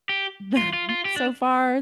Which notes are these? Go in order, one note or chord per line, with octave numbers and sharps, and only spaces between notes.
G4
F4
F4
F4
G4
D4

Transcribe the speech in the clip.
the, so far.